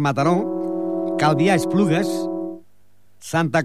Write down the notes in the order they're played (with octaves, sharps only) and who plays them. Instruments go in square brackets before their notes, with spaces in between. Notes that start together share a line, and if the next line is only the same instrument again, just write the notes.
[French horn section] F3 F#3 E4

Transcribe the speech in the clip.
Mataró, Calvià, Esplugues, Santa